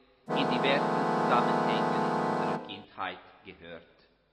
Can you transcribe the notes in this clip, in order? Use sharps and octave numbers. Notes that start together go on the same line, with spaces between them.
D#3 F3 G#3 A3 B3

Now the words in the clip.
in diversen Zusammenhängen in unserer Kindheit gehört.